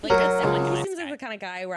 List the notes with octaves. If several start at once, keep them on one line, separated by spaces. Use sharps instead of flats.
F#3 A#4
C#2